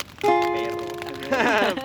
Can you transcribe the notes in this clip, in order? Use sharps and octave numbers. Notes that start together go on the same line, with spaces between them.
F4 G#4